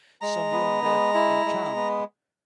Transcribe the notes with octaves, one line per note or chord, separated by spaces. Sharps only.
G#3 A#5
B3
G#3
E4
G#3
B3